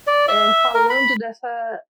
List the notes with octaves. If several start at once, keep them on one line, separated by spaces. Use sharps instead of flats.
D5
E5
A#4
B5